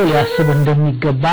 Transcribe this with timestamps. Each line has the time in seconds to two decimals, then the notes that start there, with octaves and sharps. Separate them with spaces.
0.07 A#4
0.30 B4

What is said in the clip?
ሊያስብ እንደሚገባ